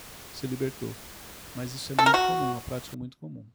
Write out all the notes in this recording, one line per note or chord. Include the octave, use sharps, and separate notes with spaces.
A4
A#4
F#4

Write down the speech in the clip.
se libertou. Mas isso é muito comum, a prática é muito comum.